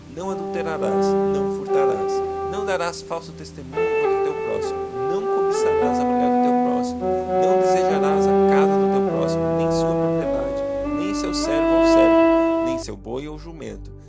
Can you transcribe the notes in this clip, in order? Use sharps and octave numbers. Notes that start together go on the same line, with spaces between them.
G3
G3
G4
G4
G4
A4
G4
A4
G4
G4
G4
A4
B3
F#3
F#3
G3
E3
C#4
D4
E4